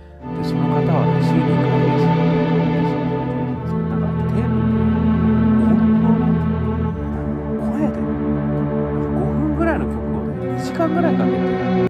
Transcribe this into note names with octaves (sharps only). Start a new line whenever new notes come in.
C3 E3 B3 D4 A4
E2 B2 A3
D2 D3 A3
B2 F#3 C4 F#4